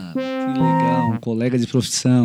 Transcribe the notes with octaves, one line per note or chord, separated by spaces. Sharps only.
C4
E3 A#5
A#2